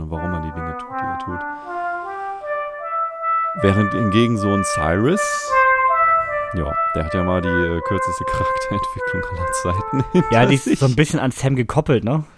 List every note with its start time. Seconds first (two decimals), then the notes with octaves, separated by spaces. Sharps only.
0.12 D4
0.50 B3
0.88 C4
1.27 D4
1.65 F4
2.04 G4
2.42 D5
2.80 E5
3.19 E5
3.58 D5
4.34 D5
5.12 D5
5.50 C5
5.89 E5
6.27 D5
6.66 E5
7.04 D5
7.42 B4
7.81 C5
8.20 C5
8.97 B4
9.36 C5
9.74 A4
10.12 A4